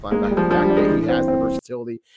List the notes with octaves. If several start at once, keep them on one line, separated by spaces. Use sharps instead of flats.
G#3 A#3
G3
F3
F3 D4
G3
D4
G#3
E3
C4
C4